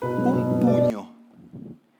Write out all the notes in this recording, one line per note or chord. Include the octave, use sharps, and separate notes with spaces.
B2 B4
F#3
B2
F#3
B2 D5